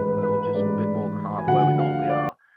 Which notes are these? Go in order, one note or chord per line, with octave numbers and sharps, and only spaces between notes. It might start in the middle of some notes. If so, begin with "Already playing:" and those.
Already playing: A1 G#2 G#3 B4
B4
A1 G#2 G#3 D5
G#5
D2 D3 F3 F#5
F5
D5